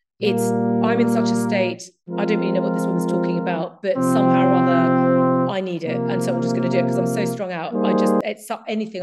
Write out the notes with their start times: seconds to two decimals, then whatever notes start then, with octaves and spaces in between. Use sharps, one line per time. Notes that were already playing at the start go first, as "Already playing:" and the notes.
0.20 A#2 G3 A#3
2.09 F3 G#3 C4 F4 A#4
3.97 C3 F3 C4
5.85 C3 F3 A#3
7.73 G3 A#3 D#4 G#4 C5